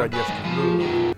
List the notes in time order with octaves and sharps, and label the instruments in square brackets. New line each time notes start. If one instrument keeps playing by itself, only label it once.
[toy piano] A#4 G#5 [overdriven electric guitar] B4 C#5
[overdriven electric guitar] D#3 G#3
[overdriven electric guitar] F3 [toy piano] B5
[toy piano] F4 G4 G#4
[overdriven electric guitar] B2 D#3
[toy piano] F4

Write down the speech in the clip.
поддержки. Ну вот.